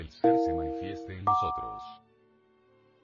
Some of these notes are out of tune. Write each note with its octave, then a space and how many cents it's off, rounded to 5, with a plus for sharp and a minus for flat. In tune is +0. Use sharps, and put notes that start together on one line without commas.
E4 +0 A#4 +0 F5 +0
F#5 +0 A#5 +0 D6 +0